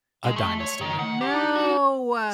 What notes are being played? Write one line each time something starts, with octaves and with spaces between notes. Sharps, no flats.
G#3
A3
C#5
D#3
F#5
G4
D#4
F#4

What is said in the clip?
a dynasty. No.